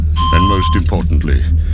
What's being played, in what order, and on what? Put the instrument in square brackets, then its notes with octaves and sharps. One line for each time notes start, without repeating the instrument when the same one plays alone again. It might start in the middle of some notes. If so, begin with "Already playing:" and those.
[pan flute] C6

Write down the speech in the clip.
and most importantly,